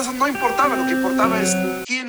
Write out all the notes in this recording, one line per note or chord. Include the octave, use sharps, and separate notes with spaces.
G4
C4
F#3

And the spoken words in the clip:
eso no importaba, lo que importaba es quién